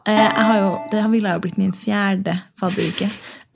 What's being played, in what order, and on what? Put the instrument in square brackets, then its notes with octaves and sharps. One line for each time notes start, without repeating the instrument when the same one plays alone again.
[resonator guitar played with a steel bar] D4 E5 G5 A5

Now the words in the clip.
Jeg har jo, det ville jo blitt min fjerde fadderuke.